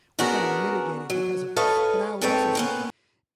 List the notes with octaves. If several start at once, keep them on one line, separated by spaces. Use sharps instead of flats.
B3 C#4 D4 F#4 G#4 A#4
F#3
A4 B4 C#5 D#5 F5
G#2 C4 A4 B4 C#5 G5
A#3 B3 C#4